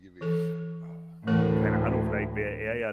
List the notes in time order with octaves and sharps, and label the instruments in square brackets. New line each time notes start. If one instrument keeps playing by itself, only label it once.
[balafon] E3 A4
[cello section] D2 A2 [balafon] E3 A3 A#4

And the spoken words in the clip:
gewesen wäre. Keine Ahnung, vielleicht wäre er ja